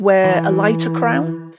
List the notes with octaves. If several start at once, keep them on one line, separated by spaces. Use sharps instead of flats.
E3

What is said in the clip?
wear a lighter crown.